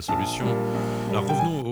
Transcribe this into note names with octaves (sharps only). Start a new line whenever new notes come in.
A#1 A5
A#2 G3
A#1
A#2 G3
G5
G#5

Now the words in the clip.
solution. Là, revenons au,